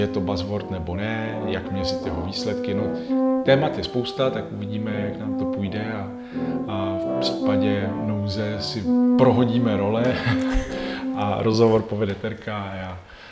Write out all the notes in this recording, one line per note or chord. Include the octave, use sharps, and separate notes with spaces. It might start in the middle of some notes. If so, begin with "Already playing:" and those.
Already playing: C4
F#1 F#2 F#3
D4
A1 A2 F#3
C4
G1 F#2 D3 C4
B3
F#1 F#2 E3 G3
C4
F#2 D3 G3 E4
G4
A1 G2 E3 A3
B3
C2 C3 E3 A3
C4
G1 F#2 D3 A3 B3
E2 B2 F#3 A3 C4
E4
C2 B2 G3
C4
D2 D3 A3 D4
D2 D3 F#3 A3
B3
A1 G2 F#3 B3
C4
E2 D3 A3 C4
C4
C2 C3 F#3 A3 C4
C4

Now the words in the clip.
je to buzzword nebo ne, jak měřit jeho výsledky. No, témat je spousta, tak uvidíme, jak nám to půjde a, a v případě nouze si prohodíme role a rozhovor povede Terka a já